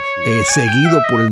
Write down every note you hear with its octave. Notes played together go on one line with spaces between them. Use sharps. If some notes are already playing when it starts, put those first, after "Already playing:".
Already playing: C#5
G#5
G5
E5
D#5